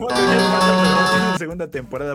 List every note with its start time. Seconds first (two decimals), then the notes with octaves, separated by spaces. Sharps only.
0.10 B2
0.16 G4
0.27 F#3
0.39 G#4
0.44 F#3
0.61 F#3 A4
0.78 F#3
0.85 G#4
0.95 F#3
1.06 A4
1.12 F#3